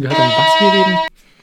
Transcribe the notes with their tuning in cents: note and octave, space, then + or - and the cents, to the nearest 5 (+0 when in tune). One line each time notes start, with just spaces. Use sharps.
E4 -45